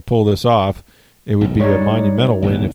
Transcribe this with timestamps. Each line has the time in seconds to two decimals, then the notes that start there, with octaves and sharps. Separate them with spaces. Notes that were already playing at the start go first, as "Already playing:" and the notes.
1.41 E1 B1
1.59 G3 G#3 D#4 C#5 D5
2.42 D1 B1 E3